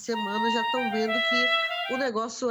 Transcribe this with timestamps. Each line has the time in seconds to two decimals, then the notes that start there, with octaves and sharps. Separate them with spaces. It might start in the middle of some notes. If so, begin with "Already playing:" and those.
0.13 A#5
0.29 A#5
0.76 G5
0.91 F5
1.07 E5
1.69 F5
1.85 G5